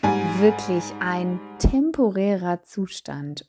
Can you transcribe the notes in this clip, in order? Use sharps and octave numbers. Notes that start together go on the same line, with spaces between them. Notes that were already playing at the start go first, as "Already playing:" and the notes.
G#2 G3 G#5